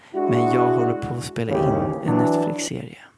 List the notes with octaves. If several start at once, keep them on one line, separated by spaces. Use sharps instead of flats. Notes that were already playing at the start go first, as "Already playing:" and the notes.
G#3 D4 E4 F#4
G#1 D#2 A2 C#3 E3 G4
E3 F#3 D4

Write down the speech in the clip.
Men jag håller på att spela in en Netflix-serie.